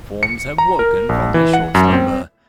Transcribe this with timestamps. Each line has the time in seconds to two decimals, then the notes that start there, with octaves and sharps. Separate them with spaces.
0.23 C#7
0.58 A#5
0.79 A#4
1.09 A#1
1.34 E3
1.54 F#5
1.75 F#2
1.93 C4